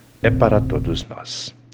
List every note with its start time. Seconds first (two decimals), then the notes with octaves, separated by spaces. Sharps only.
0.23 D1 A1 C3